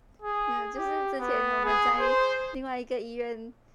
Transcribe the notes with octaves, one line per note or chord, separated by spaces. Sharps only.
G#4
G4
B3
G#4
C5